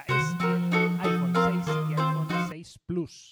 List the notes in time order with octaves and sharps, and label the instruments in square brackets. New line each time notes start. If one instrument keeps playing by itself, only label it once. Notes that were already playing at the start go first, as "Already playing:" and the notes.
[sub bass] C3 [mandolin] F#4 C5 F#5
[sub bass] D#3
F3
[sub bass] F3 [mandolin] C4 F#4 A#4
[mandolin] D#4 F#4 A4
[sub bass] F3 [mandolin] D#4 F#4 A4 D#5
[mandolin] C4 F4 A#4 F5
[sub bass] D#3 [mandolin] A#3 F4 A4 D#5
[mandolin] C4 F4 C5
[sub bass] F3 [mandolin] D#4 F#4 C5 F5